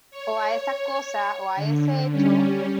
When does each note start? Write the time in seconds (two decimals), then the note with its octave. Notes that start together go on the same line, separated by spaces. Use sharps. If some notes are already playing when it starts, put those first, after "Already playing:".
0.11 C#5
1.56 D3
2.10 G3 C#4